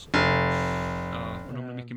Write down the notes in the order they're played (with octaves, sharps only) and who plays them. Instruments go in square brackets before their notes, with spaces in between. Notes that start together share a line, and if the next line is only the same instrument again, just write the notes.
[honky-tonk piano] F1